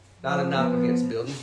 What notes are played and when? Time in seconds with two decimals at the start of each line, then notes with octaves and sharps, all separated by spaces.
0.19 F3
0.57 B3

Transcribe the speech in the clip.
not a knock against buildings.